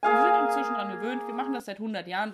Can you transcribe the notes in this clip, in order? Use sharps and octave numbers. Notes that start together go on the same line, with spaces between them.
A#3 G#4 F5 G#5